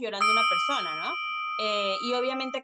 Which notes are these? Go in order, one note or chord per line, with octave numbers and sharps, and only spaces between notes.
D#6 E6 D7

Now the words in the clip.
llorando una persona, ¿no? Eh, y obviamente